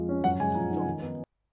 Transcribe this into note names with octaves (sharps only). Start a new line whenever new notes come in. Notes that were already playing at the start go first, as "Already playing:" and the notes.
Already playing: F2 F3 G#3 F5
C#4
F#2 F#5
G#3 G#5
F3 A#5
D#4
D#3
B3